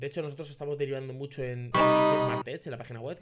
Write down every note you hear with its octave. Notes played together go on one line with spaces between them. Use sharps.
C3 G3 D#4 G4 D#5 B5 C#6